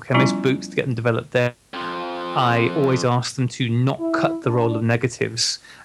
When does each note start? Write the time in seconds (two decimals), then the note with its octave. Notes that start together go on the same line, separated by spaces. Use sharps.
0.14 F3 G3 B3 C#4 E4 F4
1.74 F2 F3
3.99 E4
4.44 D4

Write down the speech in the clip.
chemist, Boots, to get them developed there, I always ask them to not cut the roll of negatives